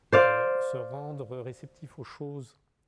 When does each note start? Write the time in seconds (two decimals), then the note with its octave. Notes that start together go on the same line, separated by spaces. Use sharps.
0.12 C5 D5 F5